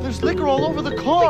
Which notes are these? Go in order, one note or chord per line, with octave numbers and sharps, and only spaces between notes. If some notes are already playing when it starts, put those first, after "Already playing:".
Already playing: F#2 C4
G3 F#4 A4
E3 A4 C5
A4 C5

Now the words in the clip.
There's liquor all over the car.